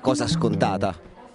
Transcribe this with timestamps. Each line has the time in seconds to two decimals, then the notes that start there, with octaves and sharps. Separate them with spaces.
0.08 D4
0.31 E3
0.53 G2